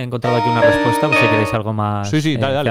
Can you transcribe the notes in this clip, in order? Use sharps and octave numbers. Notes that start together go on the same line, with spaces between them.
D#4 A#4 F5
D4 D5 B5
D4 C#5 D#5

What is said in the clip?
he encontrado aquí una respuesta, por si queréis algo más Sí, sí, dale, eh, dale.